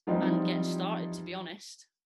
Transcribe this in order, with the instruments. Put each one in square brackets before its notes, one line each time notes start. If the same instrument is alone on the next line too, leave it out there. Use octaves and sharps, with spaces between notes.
[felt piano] E3 F3 G3 C4 D#4